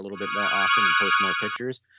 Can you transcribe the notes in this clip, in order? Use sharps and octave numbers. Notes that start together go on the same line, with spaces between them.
C#6 D#6 F6 F#6 G#6 D7